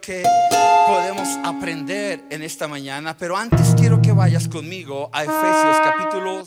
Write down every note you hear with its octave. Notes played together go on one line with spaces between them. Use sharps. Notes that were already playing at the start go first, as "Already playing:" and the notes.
F5
G#4 F5 A5
C#4
A#2 D#3 E3
D#4